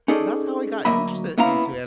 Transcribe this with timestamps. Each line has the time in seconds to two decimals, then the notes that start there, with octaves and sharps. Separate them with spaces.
0.08 C#4 D#4 G#4 A4 D5
0.85 D2 F#3 A#3 D#5 E5 B5
1.38 A#3 B3 C#4 E4 F5 A#5